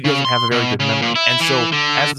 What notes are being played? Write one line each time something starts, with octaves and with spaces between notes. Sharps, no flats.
C#3
C6
B2
C#3
A#2
E4
E3
D3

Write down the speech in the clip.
doesn't have a very good memory and so as the